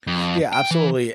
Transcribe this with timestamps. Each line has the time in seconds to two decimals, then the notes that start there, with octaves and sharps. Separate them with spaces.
0.07 F2
0.53 G5
0.71 E3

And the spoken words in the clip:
Yeah, absolutely.